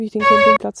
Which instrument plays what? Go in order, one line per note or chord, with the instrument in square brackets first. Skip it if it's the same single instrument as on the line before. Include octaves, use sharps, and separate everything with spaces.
[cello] C#5